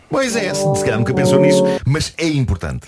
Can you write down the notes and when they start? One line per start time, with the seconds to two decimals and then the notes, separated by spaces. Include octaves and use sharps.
0.30 G2 D3 G3
1.09 D2 C#3 F#3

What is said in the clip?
Pois é, se calhar nunca pensou nisso, mas é importante.